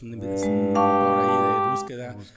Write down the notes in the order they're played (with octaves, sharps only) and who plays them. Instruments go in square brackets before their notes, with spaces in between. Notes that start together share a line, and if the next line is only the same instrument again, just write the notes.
[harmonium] G2
[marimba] G#3
[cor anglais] G4 [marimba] F5 A5 C#6
[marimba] A5